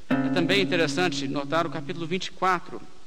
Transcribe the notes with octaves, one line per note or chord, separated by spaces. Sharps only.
C#3 C4 D4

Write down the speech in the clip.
É também interessante notar o capítulo 24